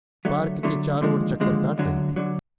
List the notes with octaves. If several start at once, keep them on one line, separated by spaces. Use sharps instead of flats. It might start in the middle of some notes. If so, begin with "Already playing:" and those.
D3 F#3 A3
D3 F#3 A3
D#2 D3 F3 G#3
D#2 D3 F3 G#3
D2 D3 F#3
D3 F#3